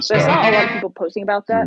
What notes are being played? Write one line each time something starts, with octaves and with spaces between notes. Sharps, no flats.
D3
F3
A3
C4
A#3